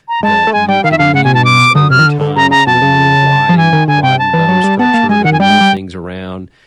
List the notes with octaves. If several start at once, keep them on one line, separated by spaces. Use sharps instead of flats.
A#5
G#3 A5
A3
G#3 G#5
G3 G5
D#3 F5
E5
D3 F5
C#3 F#5
C3 G#5
B2 A5
D6
D3 D#6
C3 F6
D#3
D3
D3
C#3 A#5
C#3 A#5
B2 A5
C#3
F3
E3 G#5
D#3
D3 G#5
C3 G5
A5
E3
F#3
G3
B3 A5
A#3
G#3 G#5
D#3 F#5
G#5
G3 G5
G#3
G3